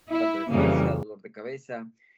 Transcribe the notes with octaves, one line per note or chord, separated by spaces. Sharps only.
E4
F2 C#3 E3 G3 A#3